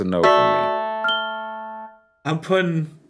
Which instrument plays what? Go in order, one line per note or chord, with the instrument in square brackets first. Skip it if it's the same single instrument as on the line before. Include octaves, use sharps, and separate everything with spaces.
[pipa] A3 [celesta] F#4 D5 B6
[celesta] F6 G7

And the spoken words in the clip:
a no for me. I'm putting.